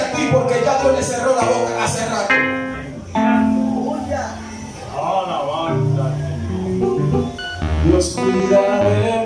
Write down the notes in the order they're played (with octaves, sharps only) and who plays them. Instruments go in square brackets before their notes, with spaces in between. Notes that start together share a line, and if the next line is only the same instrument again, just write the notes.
[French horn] A#3 [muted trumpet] B3
[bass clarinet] D#3 [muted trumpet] C4
[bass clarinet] E2 [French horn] D3 [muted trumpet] B4
[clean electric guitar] A#2
[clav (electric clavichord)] C4 G#4
[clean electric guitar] A3 C4 E5 A5
[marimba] D3 A#3 D4 G4
[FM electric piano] F#3
F#3
A#3 F#4 G4
D3 G3
F2 A#3 B3 G4 G#4
[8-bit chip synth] F#6
D#2
B3
G#2